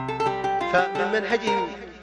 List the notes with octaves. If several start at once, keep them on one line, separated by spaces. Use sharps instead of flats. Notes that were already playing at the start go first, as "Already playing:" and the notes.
Already playing: C3
A4
A4
G3 G4
G4
G3 F4
G4
G3 A4
G3
A#4